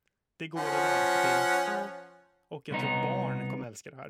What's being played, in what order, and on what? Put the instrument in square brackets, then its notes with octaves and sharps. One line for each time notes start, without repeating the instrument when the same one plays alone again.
[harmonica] F3 C#4 F#5
[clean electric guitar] C2 B3 D#4